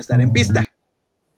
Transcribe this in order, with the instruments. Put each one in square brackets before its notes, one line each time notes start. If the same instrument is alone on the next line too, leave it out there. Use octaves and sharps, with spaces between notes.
[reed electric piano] B2
A2
G2
[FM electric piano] A2